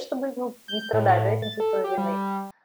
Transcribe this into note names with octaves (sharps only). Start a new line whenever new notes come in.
G6
A2
A6
A4
G4
G3